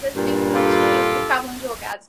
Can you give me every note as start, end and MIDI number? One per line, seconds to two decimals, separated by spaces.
0.15 1.24 43
0.15 1.24 46
0.55 1.43 65
0.55 1.43 67
0.55 1.43 69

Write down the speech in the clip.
vezes, 20 minutinhos que ficavam jogados